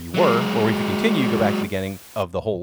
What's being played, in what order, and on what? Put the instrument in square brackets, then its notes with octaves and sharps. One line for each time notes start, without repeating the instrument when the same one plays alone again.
[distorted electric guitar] F#3 G#3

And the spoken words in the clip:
you were, where if you continue, you go back to the beginning of the whole